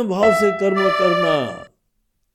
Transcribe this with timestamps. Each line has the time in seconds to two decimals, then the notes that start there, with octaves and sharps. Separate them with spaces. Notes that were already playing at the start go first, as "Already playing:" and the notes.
0.23 E5
0.76 D5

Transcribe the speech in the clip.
भाव से कर्म करना